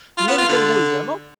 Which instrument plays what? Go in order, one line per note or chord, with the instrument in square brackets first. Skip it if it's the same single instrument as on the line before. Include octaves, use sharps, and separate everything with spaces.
[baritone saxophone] F4
B3
F4
D3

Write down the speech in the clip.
mais اللي كنقول زعما